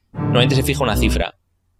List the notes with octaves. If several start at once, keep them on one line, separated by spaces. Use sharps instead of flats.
F1 A2 D3 D#3
D2
B1 E2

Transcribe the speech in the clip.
Normalmente se fija una cifra.